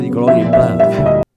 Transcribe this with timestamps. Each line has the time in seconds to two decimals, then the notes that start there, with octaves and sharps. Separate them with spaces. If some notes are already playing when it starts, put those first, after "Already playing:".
Already playing: C#3 F#3 B3
0.10 B3
0.27 F3 E5
0.45 A#2
0.53 E5
0.62 A#2
0.80 G3 E5
0.98 D2
1.06 D#5